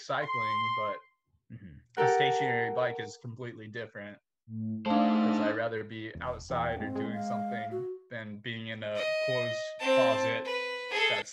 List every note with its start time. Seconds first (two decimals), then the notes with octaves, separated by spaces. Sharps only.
0.22 C6
1.97 G4 A4 A#4 F#5
4.47 A2
4.86 A3 D4 D#4 C5 F5
6.15 E1
6.50 E2 G5
6.80 G#2 C4
6.96 G#3
7.13 F5
7.71 F#4
8.96 D#5
9.79 C4 A5
10.45 B4
10.90 G#4 A4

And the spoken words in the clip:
cycling, but mm-hmm. a stationary bike is completely different because I rather be outside or doing something than being in a closed closet that's